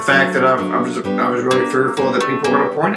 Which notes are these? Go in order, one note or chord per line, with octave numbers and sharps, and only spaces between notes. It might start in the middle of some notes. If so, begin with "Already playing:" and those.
Already playing: A3
F#3 A#3 D4
F#3 A#3 D4
G3 B3 D4 G4 B4
G3 A#3 B3 D4 G4 B4
G3 A#3 B3 D4 G4 B4
A3
G3 A#3 B3 D4 G4 B4